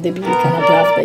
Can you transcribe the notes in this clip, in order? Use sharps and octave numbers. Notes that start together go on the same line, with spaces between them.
B3 A#4
A#4 D5